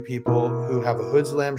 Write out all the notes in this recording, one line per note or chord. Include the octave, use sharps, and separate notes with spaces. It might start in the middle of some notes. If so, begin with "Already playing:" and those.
Already playing: A#4
B2 A#3 E4